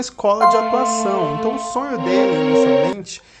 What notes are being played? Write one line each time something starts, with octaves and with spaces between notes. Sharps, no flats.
A3 F5 C6
C4 A#4 C#5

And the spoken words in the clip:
escola de atuação. Então o sonho dele inicialmente